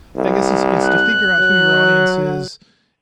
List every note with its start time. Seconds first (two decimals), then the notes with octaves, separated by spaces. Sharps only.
0.16 C2
0.83 F#6
1.39 F#3